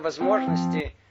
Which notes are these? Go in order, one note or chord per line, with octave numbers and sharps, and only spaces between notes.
C4 G5
F3